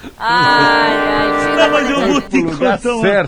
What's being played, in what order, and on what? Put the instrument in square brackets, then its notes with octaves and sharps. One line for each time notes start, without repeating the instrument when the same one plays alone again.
[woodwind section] D3 D#3 G#3 C4 D4 G4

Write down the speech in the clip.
Ai, ai, que Não, mas eu vou te lugar contar uma certo.